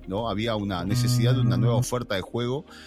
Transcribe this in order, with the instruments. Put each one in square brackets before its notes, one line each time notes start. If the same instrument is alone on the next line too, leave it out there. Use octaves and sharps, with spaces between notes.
[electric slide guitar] B2